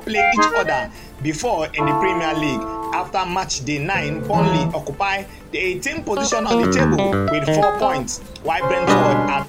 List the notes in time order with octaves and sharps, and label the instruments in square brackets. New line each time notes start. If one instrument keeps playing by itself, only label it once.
[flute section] F5 G5
D#4 G#4 C6
A#4
D#5
[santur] A3 E4 F5 A5
[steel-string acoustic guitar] D2 B4 C5
[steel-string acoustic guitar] D#2 E3 A5 [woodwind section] C#3 F#3
[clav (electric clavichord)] C#4
D5
A#3
F#2
D#2
G3
G2
E5
D#3
G#4
C4
[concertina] C#4 C6 [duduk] C5
[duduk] B2 [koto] G3 D#5 [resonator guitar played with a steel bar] G#3 D4 B4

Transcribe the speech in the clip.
played each other before in the Premier League. After match day 9, Burnley occupy the 18th position on the table with 4 points, while Brentford are